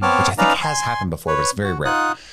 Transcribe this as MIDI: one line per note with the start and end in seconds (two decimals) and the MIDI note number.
0.02 0.29 59
0.02 0.29 60
0.02 0.29 73
0.02 0.29 81
0.02 0.29 86
0.02 0.29 89
0.38 0.53 61
0.38 0.53 63
0.38 0.53 71
0.38 0.53 74
0.38 0.53 77
0.38 0.53 82
0.62 1.03 80
0.62 1.03 84
1.27 1.51 71
1.27 1.51 73
1.64 1.78 66
1.85 2.12 63
1.85 2.12 65
1.85 2.12 78
1.85 2.12 87
1.85 2.12 90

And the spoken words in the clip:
which I think has happened before, but it's very rare.